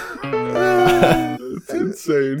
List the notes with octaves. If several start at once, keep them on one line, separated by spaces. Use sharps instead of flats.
C#3
B2 A4
D5
F#5
F#5